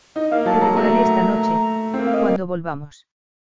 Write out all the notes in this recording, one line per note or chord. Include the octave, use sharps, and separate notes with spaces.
D#4 D#5
A#3 F5
F#3 A5
F#3 A#5
A3 A#5
C4
A#3
F5
A#3 D#5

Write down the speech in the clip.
Te devoraré esta noche, cuando volvamos.